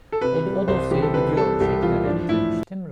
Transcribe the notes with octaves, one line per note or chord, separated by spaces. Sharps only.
A4
C3 B4
G3
C2 C5
E3 G4
A4
C3 B4
G3 A4
C2 G4
E3 F4
F3 D4
A2 E4